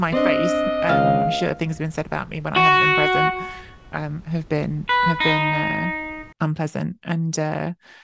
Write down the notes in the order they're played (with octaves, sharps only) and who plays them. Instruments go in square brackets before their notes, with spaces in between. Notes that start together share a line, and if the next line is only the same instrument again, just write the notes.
[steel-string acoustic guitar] C4 D4 [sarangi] D#5
[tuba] C#2 [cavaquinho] F5
[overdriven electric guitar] F#4
[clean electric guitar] B4
D#4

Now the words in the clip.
my face um i'm sure things have been said about me when i haven't been present um have been have been uh unpleasant and uh